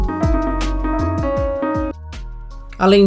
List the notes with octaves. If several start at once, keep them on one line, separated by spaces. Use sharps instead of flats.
D#4
E4
D#4
D#4
D#4
E4
D#4
C#4
D#4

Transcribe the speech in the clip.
Além